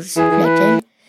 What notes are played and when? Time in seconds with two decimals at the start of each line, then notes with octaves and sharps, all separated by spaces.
0.17 E3 G#4
0.31 E3
0.45 B4